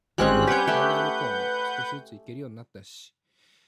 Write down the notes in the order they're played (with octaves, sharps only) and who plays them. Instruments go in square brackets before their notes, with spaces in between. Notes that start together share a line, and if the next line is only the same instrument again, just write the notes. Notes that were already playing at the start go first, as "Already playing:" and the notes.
[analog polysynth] G#1 G#3 F#6 [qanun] G3 C4 C#4
[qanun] G4 C#5 [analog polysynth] B4 F#5 G6
[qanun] A3 G4